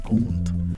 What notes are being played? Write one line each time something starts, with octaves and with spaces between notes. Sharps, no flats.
A2
A#2
F2